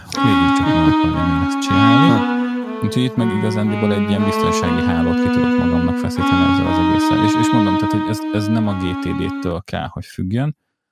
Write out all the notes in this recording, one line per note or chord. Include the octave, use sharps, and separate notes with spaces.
C#4
D#4
C#4
C#4
B3
A3
F#3
G#3
A3
B3
C#4
D#4
D#4
C#4